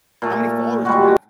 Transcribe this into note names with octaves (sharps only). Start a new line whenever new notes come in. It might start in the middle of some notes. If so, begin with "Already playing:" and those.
A#2 A3
G3 G#3 F#4